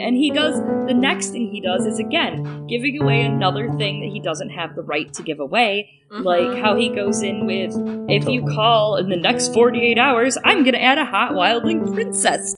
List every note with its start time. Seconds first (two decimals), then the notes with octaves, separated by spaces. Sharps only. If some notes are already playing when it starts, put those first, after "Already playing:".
Already playing: G3
0.29 C#4
0.42 B3
0.55 A3
0.68 B3
0.97 G3
1.65 A3
1.72 B3
1.79 A3
2.33 D3
3.01 C#3
3.68 D3
6.39 B3
6.65 A3
6.73 B3
7.07 A3
7.41 A3
7.75 A3
8.08 D3
8.42 D3
9.10 E3
9.33 B3
9.55 A3
9.78 A3
10.45 B3
11.30 D4
11.64 A3
11.81 G3